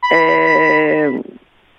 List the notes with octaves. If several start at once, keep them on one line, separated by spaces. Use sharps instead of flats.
B5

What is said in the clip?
È